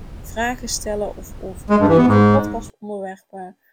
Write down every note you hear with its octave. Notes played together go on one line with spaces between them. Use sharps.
G#3
G2
E3
B3
G#2